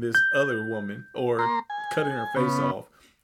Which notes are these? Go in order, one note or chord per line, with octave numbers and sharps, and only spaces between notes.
G6
A#3 A#5 C6
G#5
C#3 B3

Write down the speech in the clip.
this other woman or cutting her face off.